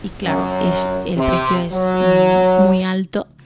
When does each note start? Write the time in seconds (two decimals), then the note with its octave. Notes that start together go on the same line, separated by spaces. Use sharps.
0.24 F#2
1.16 C3
1.72 F#3